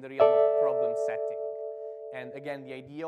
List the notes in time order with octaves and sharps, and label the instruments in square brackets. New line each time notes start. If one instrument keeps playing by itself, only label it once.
[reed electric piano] A4 D5 E5